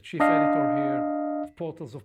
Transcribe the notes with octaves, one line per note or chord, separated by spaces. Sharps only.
D4 D#5 F5